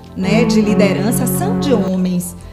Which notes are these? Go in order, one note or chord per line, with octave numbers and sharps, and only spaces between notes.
E3 A3
C#3 F#3
C#3 F#3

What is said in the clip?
né, de liderança são de homens.